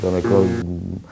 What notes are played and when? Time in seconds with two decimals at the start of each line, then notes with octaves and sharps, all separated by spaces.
0.24 A#2 F#3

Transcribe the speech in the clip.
Tam jako